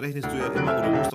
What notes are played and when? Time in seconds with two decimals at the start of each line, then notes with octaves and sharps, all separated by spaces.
0.23 D2
0.40 D#1 A#4 D#6
0.54 F1 F#3 F#6 D7
0.67 A4 C5 E5 G#5 E6 F6
0.82 C#2 E3 D#5
0.93 D#1 C#2 E5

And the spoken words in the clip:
rechnest du ja immer oder musst